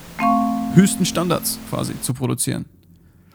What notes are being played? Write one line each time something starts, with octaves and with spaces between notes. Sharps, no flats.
A3 C4 F5 C#6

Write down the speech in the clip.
höchsten Standards quasi zu produzieren.